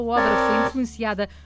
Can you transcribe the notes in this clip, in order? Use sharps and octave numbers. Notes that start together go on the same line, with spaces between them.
C4 A#4 C#5 D5 A5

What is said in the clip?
obra foi influenciada